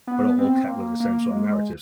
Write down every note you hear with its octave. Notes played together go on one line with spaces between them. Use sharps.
B3
C4
A#3
A#3
G#3